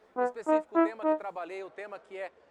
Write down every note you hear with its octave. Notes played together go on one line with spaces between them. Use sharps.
B3
D#4
E4
D#4